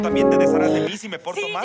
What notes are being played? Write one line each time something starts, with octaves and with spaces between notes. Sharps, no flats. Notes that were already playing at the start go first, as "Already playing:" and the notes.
Already playing: G#3 G#4
D#2 C#3 F#3 C#4
G#2 D#3 F#3